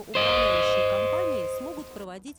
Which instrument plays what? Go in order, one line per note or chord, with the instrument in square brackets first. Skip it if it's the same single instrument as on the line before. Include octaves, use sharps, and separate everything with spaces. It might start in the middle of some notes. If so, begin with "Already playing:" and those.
[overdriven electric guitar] C5 D#5